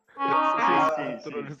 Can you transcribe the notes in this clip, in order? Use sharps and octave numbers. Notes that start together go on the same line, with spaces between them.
C#4
D#4
A#3
C#4